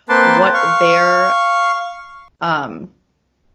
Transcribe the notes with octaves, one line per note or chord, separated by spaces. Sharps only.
A#3 C4 B4 A5 C6 D6
F5 C#6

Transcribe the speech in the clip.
what their um,